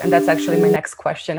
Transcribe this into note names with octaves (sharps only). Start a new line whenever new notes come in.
D4 G4
F#3 G#4